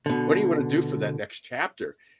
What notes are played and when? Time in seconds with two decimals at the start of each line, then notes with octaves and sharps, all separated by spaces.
0.06 B2 D3